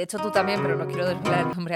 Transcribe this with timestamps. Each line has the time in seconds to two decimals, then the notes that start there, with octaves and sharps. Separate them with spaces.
0.18 D#4
0.35 F#4 G4 A#4 B4 C#5 E5
0.56 C#3 F#3
0.93 C#5
1.06 F#2
1.25 B2 D#3 B3 C4 E4 F4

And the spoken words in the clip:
hecho tú también, pero no quiero desvelar el nombre